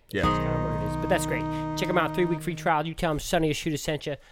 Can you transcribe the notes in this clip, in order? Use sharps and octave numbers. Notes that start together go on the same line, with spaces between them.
B1 D#3 D#4 G#4 A#4 C5